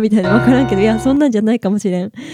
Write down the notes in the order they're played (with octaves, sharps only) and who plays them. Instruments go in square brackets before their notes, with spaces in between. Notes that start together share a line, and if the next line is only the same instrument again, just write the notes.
[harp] C2 A#5 [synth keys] F4 [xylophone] D#5 F6 F#6 [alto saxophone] F#5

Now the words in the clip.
みたいな分からんけどいやそんなんじゃないかもしれん。